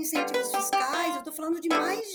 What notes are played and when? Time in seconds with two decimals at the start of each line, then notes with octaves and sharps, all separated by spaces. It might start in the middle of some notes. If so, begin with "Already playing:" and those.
0.15 D3 G3 B3 F4
0.34 B4
0.54 G4
0.73 G4
0.93 F4
1.70 D3 G3 B3 E4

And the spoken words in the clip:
incentivos fiscais, eu estou falando de mais